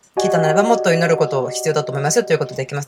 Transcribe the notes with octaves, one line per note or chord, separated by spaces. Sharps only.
F#4 G4 D5 D#5 F#5 G#5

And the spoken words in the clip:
聞いたならばもっと祈ること必要だと思いますよということできます。